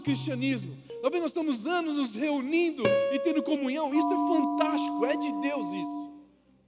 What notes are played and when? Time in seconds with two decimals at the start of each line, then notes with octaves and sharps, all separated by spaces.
0.07 C3
0.90 A#4
2.85 C#5
3.92 D4 F5 B5